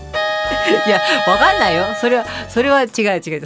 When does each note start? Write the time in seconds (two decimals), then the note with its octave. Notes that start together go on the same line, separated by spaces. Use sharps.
0.13 D#5 G#5